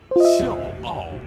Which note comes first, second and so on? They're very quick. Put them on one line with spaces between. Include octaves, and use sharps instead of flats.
C5 F4 D#5 E5